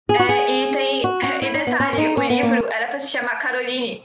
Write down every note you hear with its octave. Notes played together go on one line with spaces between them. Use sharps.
G#4
F#4
G#4
F#4
F#4
E4
D#4
B3
C#4
C#4
D#4
C#4
B3
A#3